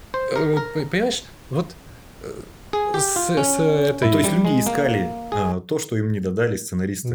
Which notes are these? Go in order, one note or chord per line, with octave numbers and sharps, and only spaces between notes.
C5
A#4
A#4
G#4
G4
F4
C#4
E4
G3
G#3
A#3
G#4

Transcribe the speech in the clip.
э, понимаешь, вот с, с этой... То есть люди искали а, то, что им не додали сценаристы.